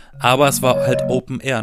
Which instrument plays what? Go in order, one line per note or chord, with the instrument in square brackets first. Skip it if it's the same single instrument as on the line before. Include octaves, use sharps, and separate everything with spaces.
[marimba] C#3
F#3 A#3
D#5
C#3 C#5
D#5
F#3 A#3